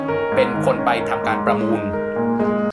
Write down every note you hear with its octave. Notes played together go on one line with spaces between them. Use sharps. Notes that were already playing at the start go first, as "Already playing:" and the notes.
Already playing: D#3 C#4
A#4
G#2
D#3
C#4
A#4
G#2
G#3
D#4
A#4
A#2
G#3